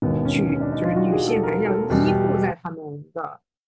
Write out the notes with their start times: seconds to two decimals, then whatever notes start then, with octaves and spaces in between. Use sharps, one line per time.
0.02 E1 D#2 D#3 B3
0.25 C#4
0.49 C#4
0.61 D4
0.72 D#4
0.84 F4
0.96 F#4
1.06 G4
1.12 G#4
1.28 A4
1.43 A#4
1.67 A4
1.90 E2 B2 G3
2.06 G4